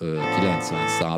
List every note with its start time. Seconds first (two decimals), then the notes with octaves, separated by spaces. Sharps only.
0.17 A2 F3 B3 D4 A4
0.70 A2 E3 A4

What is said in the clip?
90